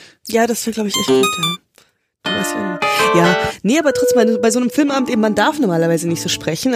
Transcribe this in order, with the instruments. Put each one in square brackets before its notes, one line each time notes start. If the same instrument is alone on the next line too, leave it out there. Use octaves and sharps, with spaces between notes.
[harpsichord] C6
C3
D#6
D6
[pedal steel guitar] D4 F4 [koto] D#5
[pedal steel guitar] G#4 [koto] D5
[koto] A3 [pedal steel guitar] C5 D5
[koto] G3 E5 F#5 [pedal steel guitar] F#6
[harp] B4 F6 F#6
A3 C#4 D4 E4
A2 A3